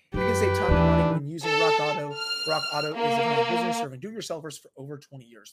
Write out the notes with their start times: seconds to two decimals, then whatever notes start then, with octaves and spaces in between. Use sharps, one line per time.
0.14 F#2 G4 B4
0.68 D#2 E3 A3 D4
1.45 A4
2.16 F6
2.95 A#3